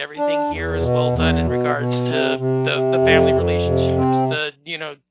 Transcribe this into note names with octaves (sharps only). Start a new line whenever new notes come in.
D4
E2
B2
E2
B2
B2
C3
C3
C3
F2
F2
C3
C4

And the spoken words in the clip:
Everything here is well done in regards to the the family relationships, the you know